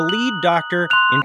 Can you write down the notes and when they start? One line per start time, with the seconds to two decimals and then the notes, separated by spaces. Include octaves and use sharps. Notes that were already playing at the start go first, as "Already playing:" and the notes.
Already playing: A#5 D#6 F#6
0.09 F#7
0.90 C6 F#6 F7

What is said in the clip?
lead doctor in